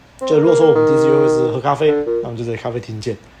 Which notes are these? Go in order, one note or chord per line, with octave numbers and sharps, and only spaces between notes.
C4
A#3
A#3
A#3
D#3
D3
A#2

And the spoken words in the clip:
就如果说我们第一次约会是喝咖啡，那我们就在咖啡厅见。